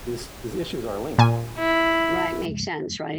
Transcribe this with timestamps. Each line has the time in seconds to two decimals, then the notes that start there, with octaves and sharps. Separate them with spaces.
1.18 A#2 G#5
1.59 E4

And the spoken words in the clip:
These, these issues are linked. Right, makes sense, right?